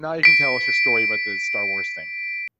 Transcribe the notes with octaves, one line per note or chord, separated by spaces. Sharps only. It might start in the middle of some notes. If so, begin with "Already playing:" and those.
B6 D7